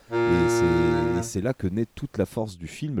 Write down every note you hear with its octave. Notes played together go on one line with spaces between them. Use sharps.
A#2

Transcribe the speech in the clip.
Et c'est là que naît toute la force du film.